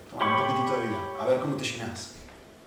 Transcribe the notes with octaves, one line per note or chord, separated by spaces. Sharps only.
G4 C#5 B5 C#6 D6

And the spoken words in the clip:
Toma un poquitito de vida. A ver cómo te llenas.